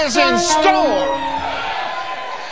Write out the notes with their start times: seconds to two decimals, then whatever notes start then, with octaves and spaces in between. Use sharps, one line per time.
0.16 F4
0.49 D#4
0.82 C#4